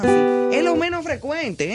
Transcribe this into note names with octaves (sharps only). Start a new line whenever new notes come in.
B3 G4